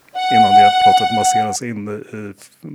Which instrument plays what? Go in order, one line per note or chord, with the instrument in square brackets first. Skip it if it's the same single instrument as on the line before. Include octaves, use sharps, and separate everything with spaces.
[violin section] F#5